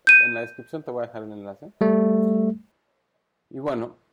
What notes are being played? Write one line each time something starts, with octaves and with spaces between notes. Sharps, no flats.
G6 D#7
G3 A3